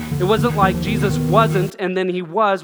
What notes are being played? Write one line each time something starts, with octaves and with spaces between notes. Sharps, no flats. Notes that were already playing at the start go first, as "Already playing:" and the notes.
Already playing: D#2
D#2 D3
D#2 D3
D#3
D#2 F3
F3
B2 D#3
D3
D#3 B3
F3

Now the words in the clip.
It wasn't like Jesus wasn't and then he was.